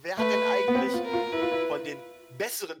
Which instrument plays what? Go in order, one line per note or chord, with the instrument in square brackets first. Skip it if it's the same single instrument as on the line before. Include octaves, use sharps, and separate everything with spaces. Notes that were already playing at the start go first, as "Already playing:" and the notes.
[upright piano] A3 [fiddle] B4
[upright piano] B3
C4
F4
[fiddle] A#4
[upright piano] F4
[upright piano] E4 [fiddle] B4
[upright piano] F4
E4